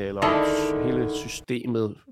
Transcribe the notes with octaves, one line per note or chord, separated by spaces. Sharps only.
D3 D#3 G#3 E4 A5